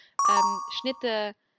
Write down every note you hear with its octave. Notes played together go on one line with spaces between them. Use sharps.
C#6
D6
C#6
A#5
C#6